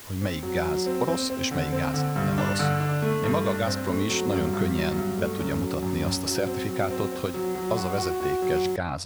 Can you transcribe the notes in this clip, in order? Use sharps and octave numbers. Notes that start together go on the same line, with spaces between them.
C4
F#3
F#3
C4
C4
C4
D3
C4
D3
G2
D4
D3
D4
A3
G2
D4
C4
A3
F#3
G2
G2
F#3
G2
A3
F#2
F#3
F#2
F#2
F#3
C4
F#3
C4
C4
F#3
F#3
F#4
F#4
F#4
F#3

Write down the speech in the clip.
hogy melyik gáz orosz és melyik gáz nem orosz. Még maga a Gazprom is nagyon könnyen be tudja mutatni azt a szertifikátot, hogy az a vezetékes gáz,